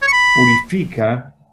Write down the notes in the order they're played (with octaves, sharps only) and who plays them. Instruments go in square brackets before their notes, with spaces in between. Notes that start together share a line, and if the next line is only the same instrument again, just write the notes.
[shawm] C#5
C#6
B5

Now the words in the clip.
purifica